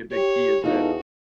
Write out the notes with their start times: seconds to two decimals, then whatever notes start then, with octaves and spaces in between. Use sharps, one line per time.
0.12 G4 C#5
0.64 E2 D#4 F4 F#4 A4